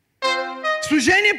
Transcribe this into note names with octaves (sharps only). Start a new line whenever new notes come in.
C4 F4 C5
D#5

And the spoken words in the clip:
Служение